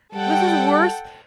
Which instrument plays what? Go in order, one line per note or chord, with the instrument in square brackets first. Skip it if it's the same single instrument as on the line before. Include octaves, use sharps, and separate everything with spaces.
[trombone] G3 [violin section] A4 F#5 G5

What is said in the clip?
This is worse.